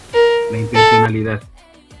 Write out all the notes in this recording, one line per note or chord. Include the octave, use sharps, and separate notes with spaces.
A#4
A4